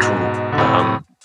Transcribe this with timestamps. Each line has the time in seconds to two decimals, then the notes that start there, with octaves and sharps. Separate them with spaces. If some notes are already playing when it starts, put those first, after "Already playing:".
Already playing: G#2 B2
0.52 D3
0.58 A2 C3